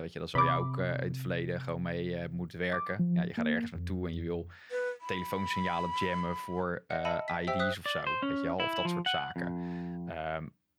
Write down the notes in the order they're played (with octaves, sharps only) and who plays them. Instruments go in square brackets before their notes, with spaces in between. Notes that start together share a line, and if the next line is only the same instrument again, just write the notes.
[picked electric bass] C3 [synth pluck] B5 D6
[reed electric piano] D6
F3
A#3
F2
[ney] B4
B5
[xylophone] D#5 E5 F#5
D#5 A5 B5 E6 C#7 D#7
B6
G4 C5 E5 G5 E6 B6
C5 D#6 F#6 B6
[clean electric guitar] D5
C5
C#4
E4
F3
F#5
F2